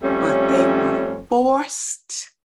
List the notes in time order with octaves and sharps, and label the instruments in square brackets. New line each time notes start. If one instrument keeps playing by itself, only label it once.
[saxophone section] F2 G3 A3 C#4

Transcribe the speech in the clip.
but they were forced